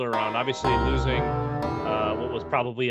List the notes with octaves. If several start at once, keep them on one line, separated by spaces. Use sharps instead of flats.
D#3 C4
C2 C4 A#4
B2 D3
E2 G3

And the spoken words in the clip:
around. Obviously, losing uh, what was probably